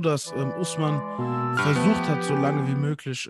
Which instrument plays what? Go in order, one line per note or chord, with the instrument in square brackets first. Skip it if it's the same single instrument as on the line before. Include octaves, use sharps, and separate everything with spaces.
[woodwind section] E3 D5
[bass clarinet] G#3
[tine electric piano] B2 [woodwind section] A#3 A5 E6
[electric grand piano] G2 F6 [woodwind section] G4
[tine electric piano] F3 [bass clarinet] A3 [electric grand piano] B3
[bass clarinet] C#4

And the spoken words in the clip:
dass ähm, Usman versucht hat, so lange wie möglich